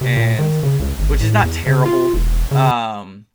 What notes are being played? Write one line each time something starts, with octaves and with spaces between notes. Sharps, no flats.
C3
A#2
D#3
C#3
C#2
G#1
A2
E2
C#3
F4
E1
C#3